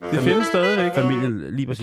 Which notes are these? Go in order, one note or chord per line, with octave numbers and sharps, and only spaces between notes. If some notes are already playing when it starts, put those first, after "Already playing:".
F2
E2
A4
E4
B4
F3
F#3
F#3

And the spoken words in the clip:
Famili- findes stadigvæk. familien lige Jeg præcis.